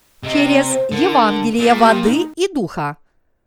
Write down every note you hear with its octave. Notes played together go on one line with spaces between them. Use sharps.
C3 D#5
D5
C5
D3 A#4
A#4
A#2 A4
F#4
G4
D#4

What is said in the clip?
через Евангелие воды и духа.